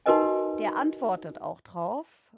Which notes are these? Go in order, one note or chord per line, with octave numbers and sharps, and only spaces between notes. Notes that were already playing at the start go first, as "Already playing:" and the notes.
D#4 F#4 A#4 B4 D#5 G#5